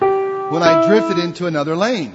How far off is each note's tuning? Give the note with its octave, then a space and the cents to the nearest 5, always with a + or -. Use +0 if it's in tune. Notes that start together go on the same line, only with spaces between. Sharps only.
G4 -15
E4 -5